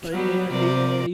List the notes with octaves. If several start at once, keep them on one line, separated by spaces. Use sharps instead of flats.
F#3 G3 B3
C3 A#4 D5